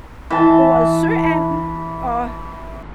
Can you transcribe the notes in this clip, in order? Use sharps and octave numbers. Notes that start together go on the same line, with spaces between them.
E3 A5